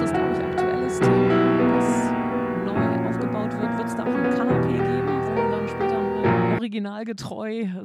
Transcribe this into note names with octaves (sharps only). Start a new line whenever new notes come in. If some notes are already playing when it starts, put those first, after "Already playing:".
Already playing: F#1 E2 D3 G3 E4 G4
F#4
F#4
B1 B2 G3 G4
E4
B3
A#3
B3
A#3
B3
A#1 A#2 F#3 C#4
B3
A#3
B3
C#4
B3
E2 B2 G3 B3
G4
G4
A#4
G4
A#1 A#2 F#3 A#4